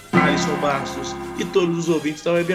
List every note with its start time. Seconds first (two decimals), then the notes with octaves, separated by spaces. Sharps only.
0.13 C#2 F3 C4 B6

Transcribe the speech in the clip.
Alisson Bastos e todos os ouvintes da Web